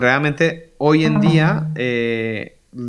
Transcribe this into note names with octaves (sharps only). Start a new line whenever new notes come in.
A3
G#3
D#3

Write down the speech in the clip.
Realmente, hoy en día, eh,